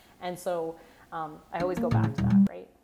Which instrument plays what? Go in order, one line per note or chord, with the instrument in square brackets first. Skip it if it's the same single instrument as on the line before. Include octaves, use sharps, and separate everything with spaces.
[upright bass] D4
A#3
A2 C#3
C#3
D#1
G3